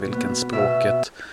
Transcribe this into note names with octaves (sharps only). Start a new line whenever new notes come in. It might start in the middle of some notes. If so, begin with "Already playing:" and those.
Already playing: B2 F#4
B3
B2 E5